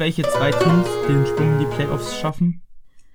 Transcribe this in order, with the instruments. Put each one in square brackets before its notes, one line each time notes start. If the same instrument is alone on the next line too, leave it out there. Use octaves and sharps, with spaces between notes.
[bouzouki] D5
A#2 B4
D4
F#4
A#3 F4
G#4
A#2
A#2
G#3
B3